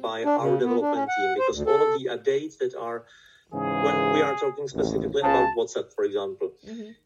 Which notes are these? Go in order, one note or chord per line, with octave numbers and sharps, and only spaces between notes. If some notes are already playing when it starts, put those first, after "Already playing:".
D4
C#3
B3
D4
C#4
F#5
C5
D2
A4
G#2 C#3 E3 G#4
A1 D#2
C#2 C#3 A5